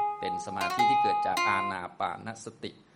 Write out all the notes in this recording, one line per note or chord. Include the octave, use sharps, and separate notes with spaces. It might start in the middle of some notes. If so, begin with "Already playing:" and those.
Already playing: G#4
F4
F#4
G#4
F4